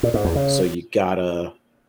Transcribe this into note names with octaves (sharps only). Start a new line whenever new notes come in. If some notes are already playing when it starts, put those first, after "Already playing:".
A#2
G#2
E2
C#3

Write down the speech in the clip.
so you gotta